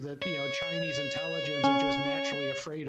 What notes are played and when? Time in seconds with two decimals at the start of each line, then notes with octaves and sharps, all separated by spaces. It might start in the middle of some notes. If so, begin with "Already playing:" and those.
0.22 C#5
1.64 C#4